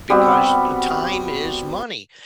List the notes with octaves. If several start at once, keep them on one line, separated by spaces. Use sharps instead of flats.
G3 B3 C4 F#4